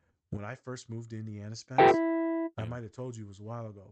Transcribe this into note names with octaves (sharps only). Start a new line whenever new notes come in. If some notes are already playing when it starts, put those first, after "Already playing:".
F4 G4 A4 B4 E5 G5
E4